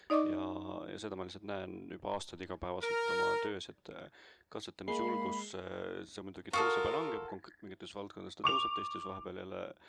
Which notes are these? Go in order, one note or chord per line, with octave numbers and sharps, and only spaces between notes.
D#4 D5 D#5 C#6 D6
A#4
G#3 A#3 B5 C7
F4 F#4 A4 A#4 C#6 D#6
C#6 D6 F7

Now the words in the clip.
ja, ja seda ma lihtsalt näen juba aastaid igapäevaselt oma töös, et äh, kasvatamisjulgus, äh, see muidugi tõuseb ja langeb, mingites valdkondades ta tõuseb, teistes vahepeal jälle